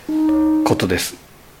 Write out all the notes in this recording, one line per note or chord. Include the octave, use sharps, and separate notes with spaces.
D#4
D#4
C#5